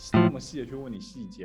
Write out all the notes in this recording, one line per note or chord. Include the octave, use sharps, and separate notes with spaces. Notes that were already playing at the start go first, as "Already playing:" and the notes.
A2 F3